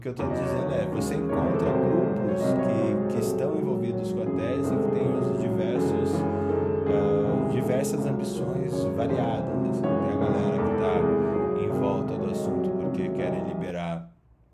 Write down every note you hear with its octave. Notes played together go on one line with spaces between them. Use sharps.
E2 D#3 F#3
D#5
C#5
D#2 D#3 F#3
D#2 C#3 G#3
E2 C3 D#3 G#3 C#5
C5
A4
C2 C3 F#3 C5
A4
C5
G#2 F#3 C5
C5
C#5
C2 C3 F#3 D#5
C#5
G#2 F#3 C5
G#4
C2 C3 F#3 A4
G#2 D#3 F#3
G#2 F#3
F#2 C#3 E3 G#4
G#4
A4
C2 C3 D#3 G#3 C5
A4
G#4
C#2 C3 F#3 G#4
C#2 C#3 F#3
F#2 E3 G#3 A4
F#2 C#3 E3 G#3
F#2 D#3 G#3 A4
D#2 C#3 G#3 G#4
C2 C3 E3 G#3
C#2 C3 E3 G#3 A4
C#2 C#3 F#3
D#2 D#3 F#3
F#2 C#3 G#3 C#5
C#5
A4
C2 C3 E3 C5
C#2 C3 D#3 F#3
F#2 E3 G#3 C#5
C2 C3 D#3 G#3
E2 D#3 G#3 A4
A4
G#4
E2 C3 E3 G#3
D#2 D#3 F#3 G#4
C2 C3 D#3 G#3
G#2 F#3 A4
C#5
D#5
C2 C3 F#3
C#2 C3 D#3 F#3
C2 C3 E3 D#5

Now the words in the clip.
que eu estou dizendo é: você encontra grupos que, que estão envolvidos com a tese que têm os diversos. Uh, diversas ambições variadas assim tem a galera que está em volta do assunto porque querem liberar